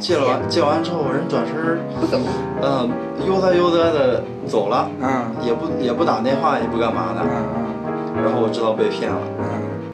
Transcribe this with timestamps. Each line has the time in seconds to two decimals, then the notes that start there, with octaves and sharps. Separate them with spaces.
0.09 A#2 G3 A#3
0.40 G#2 E3 G3 A#3
0.71 D#3 G3 C#4 E4 G4
1.02 C#3 E3 A#3 C#4 E4
1.33 E3 A#3 E4 G4
1.63 C#3 G#3 B3
1.95 E2 B2 G3
2.25 E2 C#3 G3
2.57 E3 G#3 D#4 G#4
2.88 E3 A#3 C#4 G4
3.18 E2 C#3 G#3 B3
3.50 G2 D#3 G#3 C#4 G4
3.80 E2 B2 G#3 B3
4.12 A#2 G3 B3
4.43 C#3 E3 G#3
4.74 G2 D#3 G#3
5.05 B2 A#3 C#4
5.36 E2 D#3 G#3 D#4 A#4
5.67 G2 E3 G#3 B3
5.97 A#2 A#3 C#4 G4
6.28 A#3 C#4 G#4 C#5 E5
6.60 E2 B2 A#3 C#4 G4
6.91 A#2 A#3 C#4 E4
7.21 E2 C#3 G#3 C#4 G#4
7.53 A#3 D#4 G4
7.84 D#3 A#3 E4 G#4
8.14 A#2 A#3 E4 G#4 C#5
8.46 G#3 B3 D#4 G4
8.76 E3 G3 B3 E4 A#4
9.08 G#2 G3 C#4
9.39 G#2 E3 A#3 C#4 G#4
9.69 E3 A#3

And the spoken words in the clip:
借了完借完之后，人转身儿，不走，嗯、悠哉悠哉的走了，嗯。也不也不打电话，也不干嘛的。嗯。然后我知道被骗了，嗯。